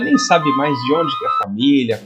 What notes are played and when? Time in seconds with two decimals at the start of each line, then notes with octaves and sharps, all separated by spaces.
0.01 A6
0.14 D#6
0.28 D#6
0.42 C6
0.62 B5
0.84 C6
0.95 E6
1.04 D#6
1.25 E6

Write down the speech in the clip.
nem sabe mais de onde que é a família,